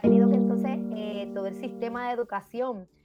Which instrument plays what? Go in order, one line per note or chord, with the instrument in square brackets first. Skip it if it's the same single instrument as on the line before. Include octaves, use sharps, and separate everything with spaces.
[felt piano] G3 A#3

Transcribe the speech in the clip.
tenido que entonces eh, todo el sistema de educación